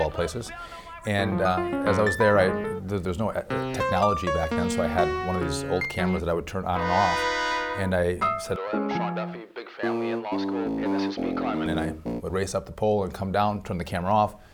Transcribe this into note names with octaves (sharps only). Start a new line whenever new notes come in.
A2
F3
D#6
F4
C#4
F#2
A6
B5
G#1
G#3
A4
C3
C5
D6
C#5
A#3
F#4
C#3
C7
F#3
D#4 F4 B4
E5 D#6 E6 C7
G#3 C#4
F3 G#5
A#2
G2
A1
G2
F1
D#2
A#1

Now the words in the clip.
all places. And uh, as I was there, I, th- there's no uh, technology back then, so I had one of these old cameras that I would turn on and off. And I said, well, I'm Sean Duffy, big family in law school, and this is speed climbing. And I would race up the pole and come down, turn the camera off,